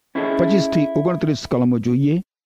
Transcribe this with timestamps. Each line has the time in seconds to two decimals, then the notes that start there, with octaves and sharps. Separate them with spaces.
0.15 C#4 E4 G#4 A4 B4 D#5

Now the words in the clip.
પચીસથી ઓગણત્રીસ કલમો જોઈએ.